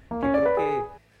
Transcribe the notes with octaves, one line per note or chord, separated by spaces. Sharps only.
A#3
C#4
D5
B4
G#4